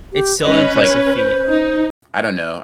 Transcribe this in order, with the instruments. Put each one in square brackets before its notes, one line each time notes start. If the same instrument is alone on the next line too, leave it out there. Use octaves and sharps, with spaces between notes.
[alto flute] G4
[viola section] C#4 B4 [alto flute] D#5
[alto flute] C#5
C5
[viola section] D#4